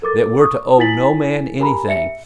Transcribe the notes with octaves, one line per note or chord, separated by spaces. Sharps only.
A4 A#4 D6 A6
C#6 D#6
E4 F4 G#5 A6 B6 F#7
G4 A#4 G#5 A#5 B5
E5 C#7